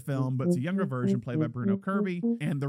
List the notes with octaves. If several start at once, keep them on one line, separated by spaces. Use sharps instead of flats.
C#3
F3
G3
G3
D#3
G3
G#3
A#3